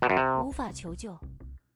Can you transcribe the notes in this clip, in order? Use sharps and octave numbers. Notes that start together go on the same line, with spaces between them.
B2
F#2
C3